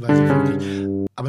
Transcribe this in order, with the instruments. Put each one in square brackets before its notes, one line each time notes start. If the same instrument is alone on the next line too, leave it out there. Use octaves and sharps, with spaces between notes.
[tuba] G2 [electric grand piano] D3 D4
[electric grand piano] C#3 C#4